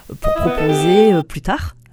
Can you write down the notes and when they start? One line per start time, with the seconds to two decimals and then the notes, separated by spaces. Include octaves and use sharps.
0.24 D#5
0.35 E4
0.46 B3
0.57 A4
0.68 G4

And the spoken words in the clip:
pour proposer euh, plus tard.